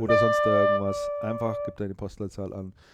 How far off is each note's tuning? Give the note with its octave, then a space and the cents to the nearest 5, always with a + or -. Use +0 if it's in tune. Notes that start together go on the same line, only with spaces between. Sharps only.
D5 +20
D5 -15